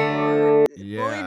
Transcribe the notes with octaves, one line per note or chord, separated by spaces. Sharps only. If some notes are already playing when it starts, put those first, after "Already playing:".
Already playing: D3 A3 D4